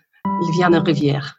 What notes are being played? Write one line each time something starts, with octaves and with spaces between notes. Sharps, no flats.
G3 B5
G3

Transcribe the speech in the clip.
il vient une rivière.